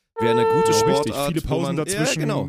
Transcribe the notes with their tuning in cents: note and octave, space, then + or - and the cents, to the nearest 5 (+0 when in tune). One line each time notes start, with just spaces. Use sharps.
A4 +30